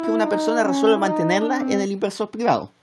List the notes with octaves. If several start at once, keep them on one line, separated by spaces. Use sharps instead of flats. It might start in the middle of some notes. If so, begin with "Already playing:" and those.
Already playing: E4
D#4
C#4
E4
D#4
D4
C4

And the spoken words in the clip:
que una persona resuelva mantenerlas en el inversor privado.